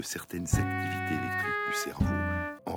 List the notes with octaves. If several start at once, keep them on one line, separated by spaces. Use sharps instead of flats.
G2 C#4 F#4
G#4
F2 G3 C4 D4